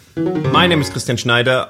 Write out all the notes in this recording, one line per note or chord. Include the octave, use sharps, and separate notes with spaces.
E3
F#3
D#3
C3
F#2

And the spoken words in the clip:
My name is Christian Schneider.